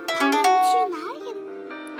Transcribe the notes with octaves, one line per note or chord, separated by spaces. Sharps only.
E4
C#4
D4
F#4